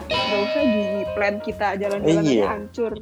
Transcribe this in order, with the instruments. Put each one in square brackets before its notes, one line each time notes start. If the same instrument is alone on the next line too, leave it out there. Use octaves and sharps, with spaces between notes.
[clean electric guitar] D#5 B5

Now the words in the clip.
nggak usah gigi plan kita jalan-jalan Iya. hancur.